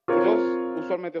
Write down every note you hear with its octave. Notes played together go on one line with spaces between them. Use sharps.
C4 F4 A#4 C#5